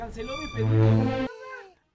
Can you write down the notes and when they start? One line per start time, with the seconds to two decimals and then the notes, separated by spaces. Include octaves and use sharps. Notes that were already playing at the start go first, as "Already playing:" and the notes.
0.17 D6
0.51 A2
0.95 C4